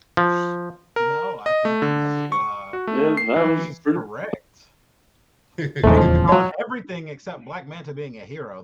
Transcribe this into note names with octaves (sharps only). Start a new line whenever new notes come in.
F3
A#4
D#5
A3
D3
C#6
F#4
A3
C7
E3
D#1 E2 G#2 C#3 A3
F3
F#3 C#5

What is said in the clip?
No, I think he's I'm with him. uh, Yeah, that was he's pretty. correct on everything except Black Manta being a hero.